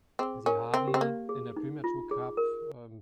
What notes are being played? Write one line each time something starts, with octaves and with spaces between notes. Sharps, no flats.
C4 G#4
C#4 A#4
C4
G4
C4
A#3
G#4
D#4
F4
G#4
A#4